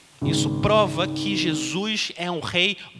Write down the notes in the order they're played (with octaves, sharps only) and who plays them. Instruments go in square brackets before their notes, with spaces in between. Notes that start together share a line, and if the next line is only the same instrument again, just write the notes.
[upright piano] G#1 C#2 G#2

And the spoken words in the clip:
Isso prova que Jesus é um rei